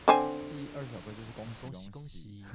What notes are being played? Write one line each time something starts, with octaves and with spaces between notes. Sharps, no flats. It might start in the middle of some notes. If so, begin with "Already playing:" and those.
D3 C4 G#5